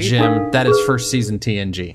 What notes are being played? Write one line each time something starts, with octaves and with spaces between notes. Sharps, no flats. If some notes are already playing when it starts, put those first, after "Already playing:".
D4 D#4 A4 A#4 F5
G#4 B4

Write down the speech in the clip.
Jim, that is first season TNG.